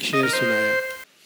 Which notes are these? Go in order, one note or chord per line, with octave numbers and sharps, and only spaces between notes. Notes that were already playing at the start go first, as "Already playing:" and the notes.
D#5
A#4
C5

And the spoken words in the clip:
शेर सुनाया।